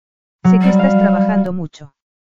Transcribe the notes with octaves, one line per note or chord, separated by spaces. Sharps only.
F#3
G3
F5